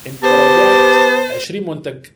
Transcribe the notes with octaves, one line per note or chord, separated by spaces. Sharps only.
B3 G4 C5 A5